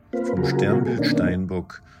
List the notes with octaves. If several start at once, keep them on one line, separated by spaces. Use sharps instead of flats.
A#3 C4 F4 B4
C#3 F#3 F4 F#4 G#4 A#4
A3 G#4
B2 D#3 A#3 C#4 D4